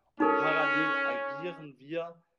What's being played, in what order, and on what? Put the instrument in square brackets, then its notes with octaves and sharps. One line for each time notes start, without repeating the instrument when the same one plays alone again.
[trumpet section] C#4 [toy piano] D#4 A4 A#4